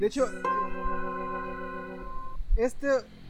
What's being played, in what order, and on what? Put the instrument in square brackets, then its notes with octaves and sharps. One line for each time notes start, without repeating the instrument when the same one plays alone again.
[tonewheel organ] F#3 C4 B4
[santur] C5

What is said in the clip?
De hecho, eh, este.